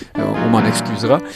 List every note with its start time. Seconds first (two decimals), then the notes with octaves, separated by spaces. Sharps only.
0.15 D4 E4
0.34 F#3 D#4 F4 G#4
0.58 A#2 E3 F#3 G3 D4 F4
1.03 D4 B4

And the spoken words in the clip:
euh, on m'en excusera.